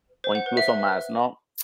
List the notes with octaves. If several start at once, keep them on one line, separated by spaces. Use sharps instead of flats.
C5
F#5
B4
E5
B4